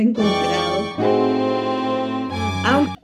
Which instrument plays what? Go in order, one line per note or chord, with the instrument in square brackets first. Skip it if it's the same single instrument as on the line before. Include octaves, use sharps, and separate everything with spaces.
[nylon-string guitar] F2 E3 G#3 [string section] D5 G5 C#6
[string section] A2 C4 [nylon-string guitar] D#4 F#4 G#4
[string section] F#2 G#5 D6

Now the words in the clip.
ha encontrado. Aunque